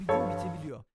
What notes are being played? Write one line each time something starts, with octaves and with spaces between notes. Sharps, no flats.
G2 F3 A4 C#5